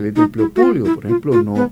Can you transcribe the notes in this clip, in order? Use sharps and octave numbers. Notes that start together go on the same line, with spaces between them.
D#4
E4
F#4
F4
E4
F4
F4
B3